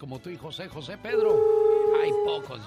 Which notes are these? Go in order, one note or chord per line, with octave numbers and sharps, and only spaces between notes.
G#4 A4